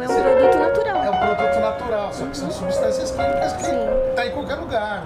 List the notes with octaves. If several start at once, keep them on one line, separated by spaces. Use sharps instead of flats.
F#4 A#4
C#5
A4 C5
C5
F#4 A#4
A#4 C#5
D#5 F#5
F#5
F5
D#5
C#5 F5
D#5
C#5
C5 D#5
C#5 F5
D#5 F#5
C#5 F5
C5 D#5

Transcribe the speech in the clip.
é um Cê- produto natural. É um produto natural, só que são substâncias químicas que Sim. tá em qualquer lugar,